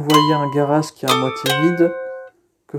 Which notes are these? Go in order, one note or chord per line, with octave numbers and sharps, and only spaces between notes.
B5 C6
A4 D6 D#6
C5 F#5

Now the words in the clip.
voyez un garage qui est à moitié vide que